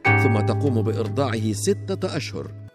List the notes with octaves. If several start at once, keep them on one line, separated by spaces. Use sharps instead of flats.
G#2 C#4 G4 C#7